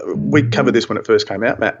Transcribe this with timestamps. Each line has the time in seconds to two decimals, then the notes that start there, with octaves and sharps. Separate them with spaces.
0.14 D#3 G#3 C4
0.34 A#2
0.53 G#3 C#4